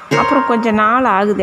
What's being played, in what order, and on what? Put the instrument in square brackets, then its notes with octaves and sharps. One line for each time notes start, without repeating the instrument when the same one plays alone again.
[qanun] A#4 C5 C#5